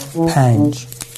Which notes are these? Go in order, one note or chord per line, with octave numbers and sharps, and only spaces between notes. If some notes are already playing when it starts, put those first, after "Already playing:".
E3
D3